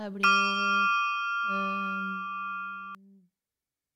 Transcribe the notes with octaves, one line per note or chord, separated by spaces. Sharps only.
D6 F6 D#7